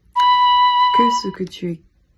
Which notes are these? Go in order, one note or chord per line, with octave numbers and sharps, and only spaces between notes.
B5